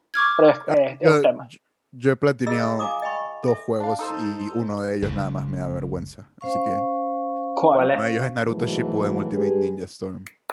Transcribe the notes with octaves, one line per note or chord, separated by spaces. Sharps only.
C#6 D6 F6 G#6
F4 G#4 D#5 A#5 E6
F5 G#5 A#5 D6 D#6
D#5 G5 G#5 B5 C#6
A4 E5
D4 F5
D#4 A4 C5
F#1 C#2
C#4 C5 F5 C#6
G#2 B2 D#3 E3 F#3 A3
G3 G#3 D4 G4 G#4 B4